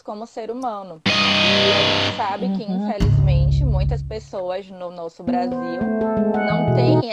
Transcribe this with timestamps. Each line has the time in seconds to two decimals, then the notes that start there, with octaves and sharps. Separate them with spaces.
1.06 G2 D#5
3.00 G#1 C#2
5.27 B3
5.52 C5
5.81 A3
6.01 A4
6.17 G#3
6.34 F#5
6.50 E3
6.68 B2
6.88 D#4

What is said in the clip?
como ser humano. E a gente sabe que, uhum. infelizmente, muitas pessoas no nosso Brasil não têm